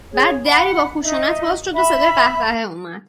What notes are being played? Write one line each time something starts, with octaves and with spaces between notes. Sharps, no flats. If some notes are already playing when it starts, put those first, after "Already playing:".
G#4 C#5
F#5 B5
D#4 E5
E5 B5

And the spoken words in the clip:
بعد دری با خشونت باز شد و صدای قهقهه اومد.